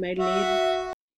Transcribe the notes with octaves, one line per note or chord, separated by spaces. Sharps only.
F#4 E5